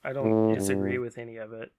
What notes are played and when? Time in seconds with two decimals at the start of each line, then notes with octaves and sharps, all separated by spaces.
0.21 A2
0.56 G2